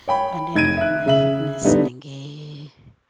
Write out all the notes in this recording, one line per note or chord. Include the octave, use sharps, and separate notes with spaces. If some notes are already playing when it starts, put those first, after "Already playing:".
C#5 G5 B5
F1 D#4 G#6 D7 D#7
E5 F#6
C#3 E5 F#7
D3 G3 B3 D#4